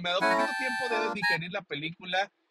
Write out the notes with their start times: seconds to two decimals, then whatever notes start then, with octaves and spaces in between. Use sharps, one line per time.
0.21 A3 C#4 E4 F#5 G#5
0.30 A#5
0.38 G5 A5
0.89 A#3 D4 F4
1.22 G#5 A#5